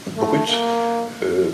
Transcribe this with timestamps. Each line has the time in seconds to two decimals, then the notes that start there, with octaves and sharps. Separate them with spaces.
0.17 A3
0.47 A#3